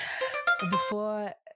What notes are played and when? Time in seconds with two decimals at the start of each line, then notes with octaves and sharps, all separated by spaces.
0.21 C5
0.34 D5
0.47 F5
0.59 D#5
0.72 C5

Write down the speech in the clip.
Well, before